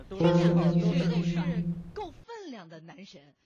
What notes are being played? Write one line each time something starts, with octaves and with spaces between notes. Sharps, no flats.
E3 F3